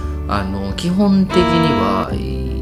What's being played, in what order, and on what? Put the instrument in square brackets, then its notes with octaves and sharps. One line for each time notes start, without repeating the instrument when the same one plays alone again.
[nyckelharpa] A#3 E4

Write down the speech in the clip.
あの基本的には、